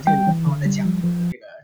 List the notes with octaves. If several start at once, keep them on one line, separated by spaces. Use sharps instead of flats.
G3 G5
E3
D3
G3
F3
F3